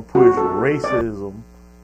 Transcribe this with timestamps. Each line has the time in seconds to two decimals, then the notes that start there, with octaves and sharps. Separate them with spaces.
0.15 F#4
0.37 A4
0.84 D5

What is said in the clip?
push racism,